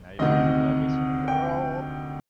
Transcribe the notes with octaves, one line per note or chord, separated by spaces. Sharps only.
D2 C3 D#3 D#5
G5